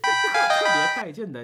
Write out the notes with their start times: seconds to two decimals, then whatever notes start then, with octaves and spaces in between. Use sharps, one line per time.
0.04 G5 B5
0.34 F5 G#5
0.50 D#5 G5
0.65 G5 B5